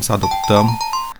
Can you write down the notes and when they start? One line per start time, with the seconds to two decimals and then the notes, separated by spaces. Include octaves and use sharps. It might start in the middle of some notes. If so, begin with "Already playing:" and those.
0.23 A5
0.31 G5
0.44 A5
0.56 A5
0.68 A#5
0.81 A#5
0.93 C6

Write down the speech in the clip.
să adoptăm